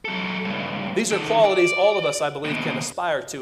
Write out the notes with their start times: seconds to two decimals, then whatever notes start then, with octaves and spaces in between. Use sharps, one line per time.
0.05 F#3 A4
0.45 C#2 G2
1.11 D#3 A4
1.45 D5
2.45 D#2 B2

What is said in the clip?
These are qualities all of us, I believe, can aspire to.